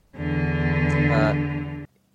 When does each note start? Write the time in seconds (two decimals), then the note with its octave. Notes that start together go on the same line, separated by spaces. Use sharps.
0.16 E2 D3